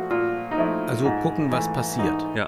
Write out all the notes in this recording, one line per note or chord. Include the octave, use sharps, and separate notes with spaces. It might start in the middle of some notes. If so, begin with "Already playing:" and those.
Already playing: A#2 F3 A3 F#4
A#2 F4
D#4
F3 A3 E4
G#2
E3 A3
G#2 D#4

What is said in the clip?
Also gucken, was passiert. Ja.